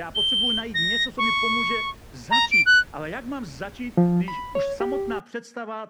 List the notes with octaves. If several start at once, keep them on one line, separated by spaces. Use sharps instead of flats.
G7
A#6
C#6
A#5
D7
F#6
F3
B5
C#5
G4